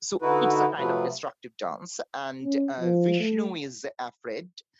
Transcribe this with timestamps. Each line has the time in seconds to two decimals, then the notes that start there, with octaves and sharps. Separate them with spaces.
0.22 D3 D#4 E4 F#4 B4
0.77 C3 F3 F#3 A3 B4
2.44 C#4
2.80 F3
3.20 A3